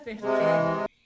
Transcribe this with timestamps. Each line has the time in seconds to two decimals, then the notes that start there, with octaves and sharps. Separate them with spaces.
0.21 C3 G#3
0.40 E3
0.59 C3